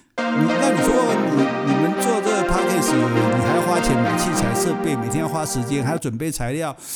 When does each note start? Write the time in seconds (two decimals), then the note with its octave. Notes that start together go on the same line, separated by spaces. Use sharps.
0.18 A#3 D#4 C5 F5
0.48 F3 A#3 D#4 C5 D#5
0.77 F3 C4 D#4 A#4
1.08 C3 G3 C4 D#4
1.37 A#3 G4 D#5
1.67 G3 D#4 G4 D#5
1.97 G3 C4 G4
2.27 C4 F4 C5 F5
2.56 G3 A#3 G4 C5
2.86 C4 D#4 A#4
3.15 A#2 G3 A#3 F4 C5
3.45 G3 A#3 F4 C5
3.75 A#3 D#4 C5 F5
4.05 F3 D#4 G4 D#5
4.34 G3 A#3 G4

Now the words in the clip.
你那你说你你们做这个 podcast，你还要花钱买器材设备，每天要花时间，还要准备材料，